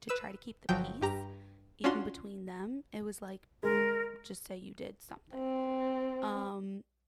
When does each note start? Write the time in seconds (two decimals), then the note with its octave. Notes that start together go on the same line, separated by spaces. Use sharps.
0.09 B4 E6 E7
0.69 G1 F3 F#3 G5
1.01 G2 G4 A#5
1.84 C#4 D4 F4 F#4 C6
3.63 G#3 A#4
5.35 C4